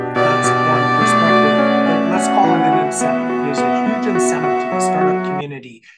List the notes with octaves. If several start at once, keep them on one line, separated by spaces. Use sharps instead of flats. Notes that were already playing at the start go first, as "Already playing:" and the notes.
Already playing: B2 D4 G4
B2 D5
B2
B2
A3
F#4
C#4
C#4 E5
C#4 F#5
E3 F#5
F#4 E5
B3 E5
F#4 E5
B3
B3
F#4
F#4
F#3
F#4